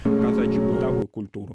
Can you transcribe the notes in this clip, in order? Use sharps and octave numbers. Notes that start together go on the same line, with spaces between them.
B2 G#3 A3 C#4
F#3
F#3
F#3
C#3